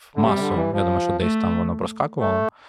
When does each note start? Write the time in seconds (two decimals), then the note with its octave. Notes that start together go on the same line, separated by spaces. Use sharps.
0.16 D3
0.23 C3 G3
0.35 C3
0.40 D3
0.56 E3
0.73 F3
1.21 A3
2.20 A3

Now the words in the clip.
масово, я думаю, що десь там воно проскакувало.